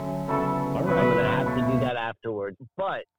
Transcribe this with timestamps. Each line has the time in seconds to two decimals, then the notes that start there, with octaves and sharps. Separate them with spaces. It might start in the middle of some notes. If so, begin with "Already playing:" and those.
Already playing: D3 F#3 A3 C#4
0.28 D2 C#3 F#3 B3 E4 A4
0.86 D2 C#3 F#3 B3 E4 B4
1.44 C#2 B2 A3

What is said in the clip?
All right. I'm going to have to do that afterwards, but